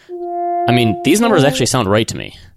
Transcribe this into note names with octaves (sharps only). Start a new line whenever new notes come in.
F4
C4